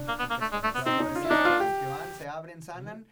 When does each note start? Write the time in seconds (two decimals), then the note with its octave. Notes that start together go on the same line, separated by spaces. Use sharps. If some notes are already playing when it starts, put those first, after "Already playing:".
Already playing: D4
0.08 A#3
0.19 B3
0.30 A#3
0.41 A3
0.53 G#3
0.64 A3
0.75 B3
0.86 C4 D#4
1.00 D#4
1.15 F4
1.25 E4
1.30 D4 D#4
1.45 F4
1.60 G4